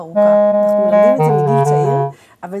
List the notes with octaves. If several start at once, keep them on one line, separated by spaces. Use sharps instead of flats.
G#3
G#3
G#3
D#3
D3
C#3
D3
C#3